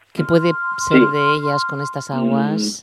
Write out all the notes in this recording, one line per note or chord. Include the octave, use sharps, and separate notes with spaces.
C6 F6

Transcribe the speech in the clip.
¿Qué puede ser de ellas con estas mm, aguas?